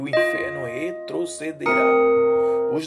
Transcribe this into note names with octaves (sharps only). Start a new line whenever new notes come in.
F4 D#5
C3 A#4 D#6 C#7